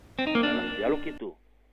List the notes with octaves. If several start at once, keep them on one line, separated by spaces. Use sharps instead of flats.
C4
D#4
A#3
D4